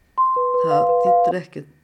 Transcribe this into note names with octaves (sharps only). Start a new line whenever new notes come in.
C6
B4
B4
F5
B4
F5